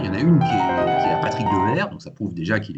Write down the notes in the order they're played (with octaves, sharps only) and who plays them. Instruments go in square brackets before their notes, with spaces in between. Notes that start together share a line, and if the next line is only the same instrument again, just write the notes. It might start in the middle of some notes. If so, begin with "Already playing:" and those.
Already playing: [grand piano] F#1 F#2 D#3
G5
F#5
A#5
C5
C2 C3 D#3 D#5
F#5
G5
A5
A#5
C6
A#5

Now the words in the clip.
Il y en a une qui est, à Patrick Devers, donc ça prouve déjà qu'il